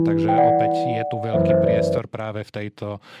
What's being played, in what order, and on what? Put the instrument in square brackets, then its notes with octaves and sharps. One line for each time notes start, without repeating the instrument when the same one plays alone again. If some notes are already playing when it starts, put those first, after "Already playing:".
Already playing: [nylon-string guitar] E3 G3 B3
[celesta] G5
D5 F#5
[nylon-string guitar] F#2 E3 A3 E4 [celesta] C5 E5
[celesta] C5 E5
B4 D5